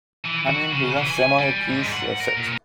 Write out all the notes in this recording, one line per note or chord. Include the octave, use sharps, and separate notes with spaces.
E3
F#4
C#3
E3
G#5
G3
G#2
F#5
A#4
A#2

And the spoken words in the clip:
همین حدودا سه ماه پیش